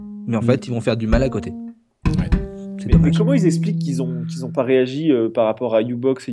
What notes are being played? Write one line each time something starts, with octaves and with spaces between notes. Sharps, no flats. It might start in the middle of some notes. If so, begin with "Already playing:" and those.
Already playing: G#3
A#3
D#3
E3
G3
E3